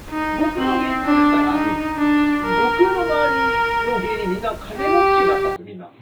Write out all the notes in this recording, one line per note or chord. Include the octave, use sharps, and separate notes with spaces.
D#4
C4
D4
D#4
D4
A#4
A#4
G4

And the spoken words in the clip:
僕の現状で言ったら、うん。僕の周りの芸人みんな金持ちになったんですよ、みんな。